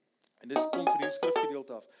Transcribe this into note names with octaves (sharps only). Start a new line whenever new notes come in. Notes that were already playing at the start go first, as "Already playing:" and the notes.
D#4
C#4
G#5
C#5
B4
A4